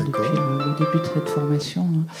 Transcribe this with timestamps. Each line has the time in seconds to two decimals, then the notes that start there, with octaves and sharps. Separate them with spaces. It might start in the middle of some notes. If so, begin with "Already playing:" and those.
Already playing: E4
0.14 C5 D6
0.37 D4 D6
0.59 D4 E6
0.81 C5 D6
1.04 F4
1.26 A4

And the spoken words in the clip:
depuis le, début de cette formation.